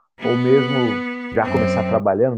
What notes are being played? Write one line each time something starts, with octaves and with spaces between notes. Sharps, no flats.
B3
F#2 C4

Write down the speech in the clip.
ou mesmo já começar trabalhando,